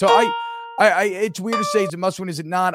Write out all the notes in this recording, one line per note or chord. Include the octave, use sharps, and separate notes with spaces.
A#4
D5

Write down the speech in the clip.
So I I, I it's weird to say is it must win, is it not?